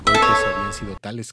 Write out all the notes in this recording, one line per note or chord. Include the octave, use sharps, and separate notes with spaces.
E5
A4
C#5